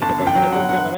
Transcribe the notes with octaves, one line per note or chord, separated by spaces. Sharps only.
G1 A5
F#2
G5
F#3
G1 F#5
G1 F#5